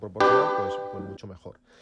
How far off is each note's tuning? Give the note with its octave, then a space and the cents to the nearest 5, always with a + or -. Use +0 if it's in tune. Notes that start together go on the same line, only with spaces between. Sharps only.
D4 +40 G4 +0 B4 +25